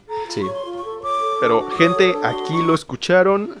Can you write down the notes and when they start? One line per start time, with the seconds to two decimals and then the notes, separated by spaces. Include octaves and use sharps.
0.08 A4 A#5
0.27 F4 B5
0.41 C#5 C#6
0.52 C6
0.64 F4
0.77 C#6
0.83 A4
1.01 C#5 D6
1.20 A4
1.39 D4
1.57 F#4
1.69 D6
1.76 C#5 D#6
1.95 A4
2.13 D4
2.25 C6
2.31 F#4
2.50 D#4 C#6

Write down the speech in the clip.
sí. Pero gente, aquí lo escucharon.